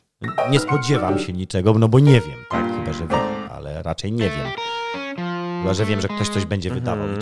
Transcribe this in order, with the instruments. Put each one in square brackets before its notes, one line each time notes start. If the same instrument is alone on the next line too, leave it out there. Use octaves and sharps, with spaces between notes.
[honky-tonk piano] E6 A#6
B4 C#5 D#5 G5
G#2 B4 F6
F#5 C6 C#7
D#4 F#4 D5 E6
D3 F#3 D4 D#4 G4
[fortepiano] A#4
G2 A#2 F4 C6
G#2 A3 C4 D5 A#5
[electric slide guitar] A3
G4
A#4
C#4
F3
A3
G#3